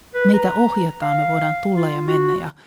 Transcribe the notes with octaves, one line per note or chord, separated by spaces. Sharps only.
B4
A#5
F5
F4
F#4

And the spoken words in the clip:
meitä ohjataan, me voidaan tulla ja mennä ja